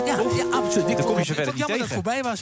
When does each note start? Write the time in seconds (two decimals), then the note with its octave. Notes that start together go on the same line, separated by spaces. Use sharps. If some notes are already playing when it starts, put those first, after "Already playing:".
Already playing: B2 B3
0.23 F4
0.54 G#3
0.84 F3